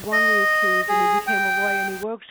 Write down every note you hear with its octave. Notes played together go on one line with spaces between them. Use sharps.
D#5
G#4
G5